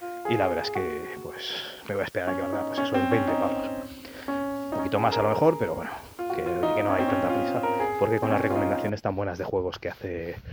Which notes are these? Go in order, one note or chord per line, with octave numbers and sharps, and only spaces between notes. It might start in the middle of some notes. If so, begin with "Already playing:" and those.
Already playing: F4
G#4
G#4
F#4
C#4
D#4
C#4
C4
C#4
D#4
C#4
D#4
C#4
G#4
A#4
F4
F#4
F4
D#4
D#4
C#4
C4
C#4
F4
A#4
G#4
C4
C#4
F4
D#4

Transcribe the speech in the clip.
Y la verdad es que, pues, me voy a esperar a que valga pues esos 20 pavos. Un poquito más a lo mejor, pero bueno, que oye, que no hay tanta prisa, porque con las recomendaciones tan buenas de juegos que hace